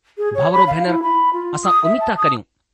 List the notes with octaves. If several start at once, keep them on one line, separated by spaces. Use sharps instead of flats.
G#4
C#5
B5
F5
E4
B5
F4
D#6
E5
A5
D#6